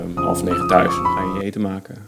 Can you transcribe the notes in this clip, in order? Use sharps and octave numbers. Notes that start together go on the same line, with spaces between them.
F2 C#3 F3 D#6
E6
D#6
D6
C#6
B5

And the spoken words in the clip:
half negen thuis en dan ga je je eten maken.